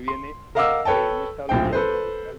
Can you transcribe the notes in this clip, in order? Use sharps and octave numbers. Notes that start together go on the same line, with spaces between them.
C6
A#4 D#5 F5 F#5 D6 E6
A4 B4 C#5 G5 A5
D1 A#1 C5 G5
A4 B4 C5